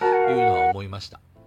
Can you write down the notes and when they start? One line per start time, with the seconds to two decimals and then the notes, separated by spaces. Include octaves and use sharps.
0.01 F#4 A#4 A5
0.12 F#5
0.24 F5
0.36 F#5
0.52 F#5